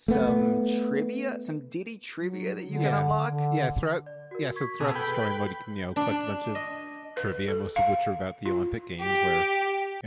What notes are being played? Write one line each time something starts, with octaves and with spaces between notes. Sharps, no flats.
A3 B3
F#3
D3
D3
D5
F#4 A#4
C#6 G#6 B6
B2 G#4 B4 A5 E6
A4 B4 G5
D4
D#5
B4
A4
F5
F4
G4